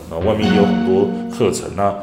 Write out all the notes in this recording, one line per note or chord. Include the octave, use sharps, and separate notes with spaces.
F2
F#3 A#3 F#5 F#6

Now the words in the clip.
那外面也有很多课程，那